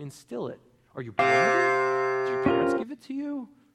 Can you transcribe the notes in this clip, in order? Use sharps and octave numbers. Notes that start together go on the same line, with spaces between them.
C3 F5 D6
C#4 F4 A#4